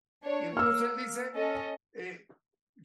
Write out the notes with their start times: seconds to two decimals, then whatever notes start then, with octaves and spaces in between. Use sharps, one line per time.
0.23 D4 C#5
0.57 A#3 E6 F6
1.34 C#4 A4 D#5